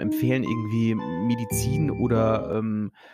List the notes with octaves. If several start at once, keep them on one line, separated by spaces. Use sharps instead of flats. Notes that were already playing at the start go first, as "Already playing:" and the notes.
D#4
C6
B4 A5 A6
D2 A2 F3 G4 D7
C4 G#4 C5 D5 D#5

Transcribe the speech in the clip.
empfehlen, irgendwie Medizin oder ähm,